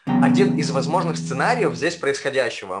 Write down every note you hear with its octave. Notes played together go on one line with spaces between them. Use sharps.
E2 C#3 F#3 B3 G5 A#5